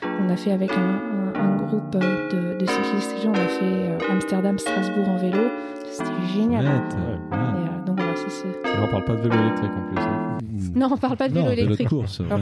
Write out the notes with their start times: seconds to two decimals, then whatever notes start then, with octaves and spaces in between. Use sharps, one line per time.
0.02 F#3 A#3 D4 F4 G#4
0.68 C4 D#4 F#4 A4 C#5
1.35 D3 F3 A#3 D4
2.01 D#4 G#4 C5
2.68 A3 C#4 F#4 A#4 D5
3.34 C#4 E4 G4 B4 D5
4.00 D#4 G4 A#4
4.66 A#3 D#4 G#4 C#5 F5
5.33 D4 F#4 A4 C#5
5.99 E3 G#3 B3 D#4 F#4
6.65 E3 G3 A#3 D#4 G4
7.31 D#3 G3 C4 D#4
7.98 D4 F#4 A4 C5
8.64 C4 F4 A#4 D#5
9.30 F#3 A3 D4 F4
9.96 E3 G#3 B3 E4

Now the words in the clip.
on a fait avec un, un, un groupe euh, de, de cyclistes on a fait euh, Amsterdam Strasbourg en vélo c'était génial Chouette, Ouais. ouais. et euh, donc voilà c'est ce là, on parle pas de vélo électrique en plus. Hein. Non on parle pas de vélo Non, électrique course, alors ouais.